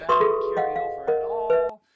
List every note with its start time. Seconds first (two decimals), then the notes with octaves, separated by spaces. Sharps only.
0.09 F#4 B4 E5 C6 C#6 D#6
0.20 F4 G#4 A4
0.57 D#5 F5 F#5
0.76 F5
1.08 A#4 D#5 F#5
1.50 B4 E5